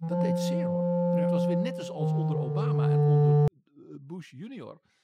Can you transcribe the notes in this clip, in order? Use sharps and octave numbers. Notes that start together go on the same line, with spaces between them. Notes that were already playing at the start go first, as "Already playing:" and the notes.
E3
F3
D#3
D3